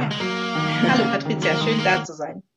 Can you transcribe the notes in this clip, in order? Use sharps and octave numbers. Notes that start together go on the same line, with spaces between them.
G#3
F#3 A#3
D#3
C#3
D#3
F#3
A#3
D#3
D#3 G#3
A#3